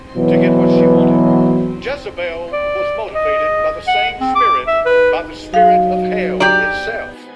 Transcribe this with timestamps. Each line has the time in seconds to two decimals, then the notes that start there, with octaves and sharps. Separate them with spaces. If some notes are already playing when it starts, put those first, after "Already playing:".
0.16 B2 E3 F#3
2.53 D5
3.15 D#5
3.88 F#5
4.21 C4
4.35 D6
4.67 E5
4.86 B4
5.54 F#3 F5
6.40 G4 D5 A#5